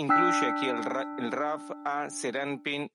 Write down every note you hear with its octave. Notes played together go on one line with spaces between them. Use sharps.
D4 G5 E6 F#6 B6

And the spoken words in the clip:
incluye aquí el, el Raf a Seranpin